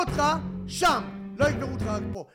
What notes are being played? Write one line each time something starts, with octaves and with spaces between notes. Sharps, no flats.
F#1 F2 C#3 F#3
G3
F#2 A2 C3
F#2 G#3 B3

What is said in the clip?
אותך שם. לא יגברו אותך רק פה.